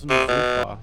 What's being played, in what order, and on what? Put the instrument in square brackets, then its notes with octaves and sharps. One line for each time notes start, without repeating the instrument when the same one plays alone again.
[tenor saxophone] C3
B2